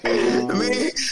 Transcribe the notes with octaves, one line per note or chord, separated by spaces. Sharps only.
A#2
B2
G#2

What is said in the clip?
nem,